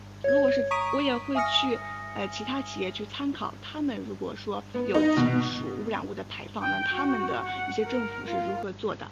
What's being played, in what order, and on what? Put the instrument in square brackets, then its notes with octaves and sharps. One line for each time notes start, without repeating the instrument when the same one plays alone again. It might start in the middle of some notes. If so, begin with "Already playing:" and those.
[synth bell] C#5 G#6
A#5 C#6 D#6 B6 D7 D#7
E5 G#5 D#6 F6 A#6 C#7
[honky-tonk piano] B3
D#4
B2
[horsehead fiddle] G5
F#4
F#5
A#4
F4